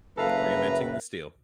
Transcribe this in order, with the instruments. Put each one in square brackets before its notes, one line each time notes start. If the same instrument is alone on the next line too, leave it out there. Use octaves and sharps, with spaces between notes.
[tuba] F#1 [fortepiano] A4 F5 [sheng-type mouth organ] B4 A#5 [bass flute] E5